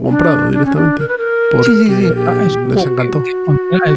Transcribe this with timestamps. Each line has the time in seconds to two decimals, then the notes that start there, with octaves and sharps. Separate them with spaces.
0.09 D4
0.54 D4
0.65 C#4
0.76 D4
0.99 A#4
1.08 B4
1.18 A#4
1.88 G4
2.02 A#4
2.15 G4
2.78 F#4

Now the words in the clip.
comprado directamente. Porque Sí, sí, sí. Ah, es les encantó. es